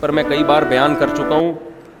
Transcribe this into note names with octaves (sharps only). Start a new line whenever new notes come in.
B3
D4
E4
F#4
E4
D4
B3